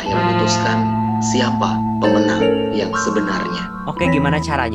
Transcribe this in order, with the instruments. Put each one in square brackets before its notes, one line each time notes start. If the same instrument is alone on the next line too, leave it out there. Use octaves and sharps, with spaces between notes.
[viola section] F3
[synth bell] D#4 A4 C5 C#5 A6 F#7
C#4 A4 A#4 C#5 F7
C6 C#6 E6 F6 G6
E3 C4 C#5 A#6 B6